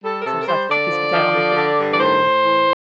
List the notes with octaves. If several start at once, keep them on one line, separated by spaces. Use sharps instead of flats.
G3 A4
A#4
C3 A4
A#4
G3 C5
D3 D5
F3
F3
D3
D3
G2
D5
A2 C5
A2
E3